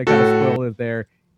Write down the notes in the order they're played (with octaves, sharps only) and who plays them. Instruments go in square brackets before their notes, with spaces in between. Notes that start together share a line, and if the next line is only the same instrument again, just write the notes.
[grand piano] A2 F#4 A4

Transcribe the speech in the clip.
I kind of spoiled it there.